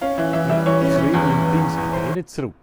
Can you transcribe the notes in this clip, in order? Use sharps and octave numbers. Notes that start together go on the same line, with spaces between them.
C#4 F5
E3 E5
E3 E5
G3 E5
E3 C#5
C#4
C#4
E2
E2
E2
E2
E2
C5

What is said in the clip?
Meine, Krim und Dings gibt er eh nicht zurück.